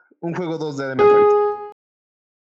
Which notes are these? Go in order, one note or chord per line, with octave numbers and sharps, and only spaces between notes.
G#4